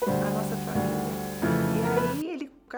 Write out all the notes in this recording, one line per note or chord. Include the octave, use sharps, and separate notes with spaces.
B4
D2 D3 G3 C5
D2 D3 G3
F2 C#3 E3 A3
A#4
B4